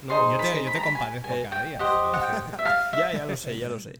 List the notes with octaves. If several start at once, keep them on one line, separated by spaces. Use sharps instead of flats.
D#4 G#4 C5 C6
B5
B5
A#5
B5
G#5
G#5
G5
G4 C5 D#5 F#5
F#5
G5
E5
F5
E5